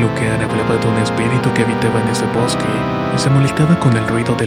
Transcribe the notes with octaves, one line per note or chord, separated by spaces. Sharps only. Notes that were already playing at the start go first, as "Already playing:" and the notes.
Already playing: C3 E3 A3
A#2 F3 G#3 C4
B2 G3 A#3
C3 E3 G3 B3 D#4
F3 A3 C#4 E4
C3 F3 A#3 C#4